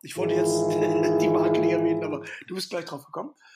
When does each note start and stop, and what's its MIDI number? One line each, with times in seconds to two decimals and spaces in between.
0.17 2.27 44
0.17 2.27 51
0.17 2.27 52
0.17 2.27 64
0.17 2.27 65
0.17 2.27 68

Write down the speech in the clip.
Ich wollte jetzt die Marke nicht erwähnen, aber du bist gleich drauf gekommen.